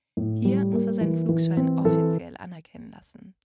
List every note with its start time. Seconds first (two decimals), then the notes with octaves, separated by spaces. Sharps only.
0.17 A2
0.45 G3
0.73 A#3
1.01 E3
1.29 E3
1.57 C4
1.85 E3 A4